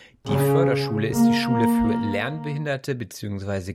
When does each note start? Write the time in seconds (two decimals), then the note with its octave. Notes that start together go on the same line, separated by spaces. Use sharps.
0.28 C#3
1.12 A#3